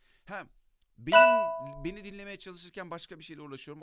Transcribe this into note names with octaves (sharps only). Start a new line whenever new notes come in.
E5 B5 F#6 E7